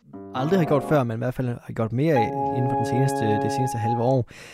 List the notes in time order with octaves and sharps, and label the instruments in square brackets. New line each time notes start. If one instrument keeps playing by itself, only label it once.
[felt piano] G2
[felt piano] B2 E4 C#6 [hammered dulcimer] A#3 C4
[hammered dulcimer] C3
[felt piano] G#3 F#4 D5
[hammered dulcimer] B3 C#4
[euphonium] C#3 [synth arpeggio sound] G#5